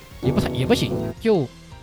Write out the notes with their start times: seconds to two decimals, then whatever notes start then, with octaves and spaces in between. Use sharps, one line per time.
0.22 F#1 E2 D3 F#3 D4
0.90 A2 E3 B3 F#4